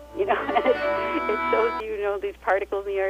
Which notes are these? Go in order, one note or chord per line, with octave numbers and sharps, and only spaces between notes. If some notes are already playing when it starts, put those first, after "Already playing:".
Already playing: D4
A2
A2
C#4
E3 D4
A2 D4
F#4
A2 E4
B2
B3
B2
B3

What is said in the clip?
You know, and it's it shows you, you know, these particles in the air.